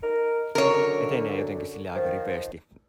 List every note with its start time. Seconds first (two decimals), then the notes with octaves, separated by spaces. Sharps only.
0.03 D#4 A#4
0.55 F#2 D3 A#4 C#5
1.95 D#3 F3